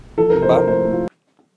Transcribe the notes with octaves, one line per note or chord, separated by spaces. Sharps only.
F3 A4
C3 A#4
C5
F3 A#4
A3 C5
A3
F4